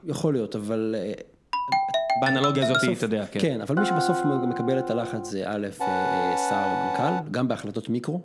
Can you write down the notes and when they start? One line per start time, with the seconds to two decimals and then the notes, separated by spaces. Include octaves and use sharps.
1.53 B5
1.72 G5
1.94 E5
2.10 G5
2.26 A6
2.44 E6
2.62 E5
2.75 F6
3.77 C4 F4 F#5
5.80 C#4 B4 F#5 A5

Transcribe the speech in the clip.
יכול להיות, אבל... אה, באנלוגיה הזאת, אתה יודע, כן. כן, אבל מי שבסוף מקבל את הלחץ זה א', אה, שר ומנכ"ל, גם בהחלטות מיקרו,